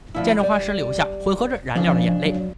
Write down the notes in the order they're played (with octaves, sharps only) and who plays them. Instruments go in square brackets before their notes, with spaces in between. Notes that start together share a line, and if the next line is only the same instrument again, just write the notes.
[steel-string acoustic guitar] D2 F3 E4
G3 D5
[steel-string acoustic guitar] F2 C#3 D4 [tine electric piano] F3
[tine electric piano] F#3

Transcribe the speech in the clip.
见着画师流下混合着燃料的眼泪，